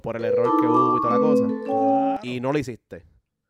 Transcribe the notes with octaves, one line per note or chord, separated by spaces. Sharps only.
A#4 B4
D#4 E4 A4 A5 B5 D6
C#6 D6
A3 C4 B4
A4
C#4 C#5 G5